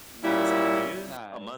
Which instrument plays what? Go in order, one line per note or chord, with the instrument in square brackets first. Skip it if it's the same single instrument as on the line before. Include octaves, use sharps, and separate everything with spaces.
[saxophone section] A#2 G3 C#4 E4